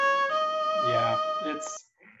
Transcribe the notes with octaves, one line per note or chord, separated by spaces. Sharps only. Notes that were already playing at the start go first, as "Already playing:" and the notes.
Already playing: C#5
D#5